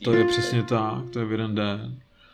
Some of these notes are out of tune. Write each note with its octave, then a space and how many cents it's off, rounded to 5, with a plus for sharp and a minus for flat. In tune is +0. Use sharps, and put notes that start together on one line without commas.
F4 +10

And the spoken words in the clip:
To je přesně tak, to je v jeden den.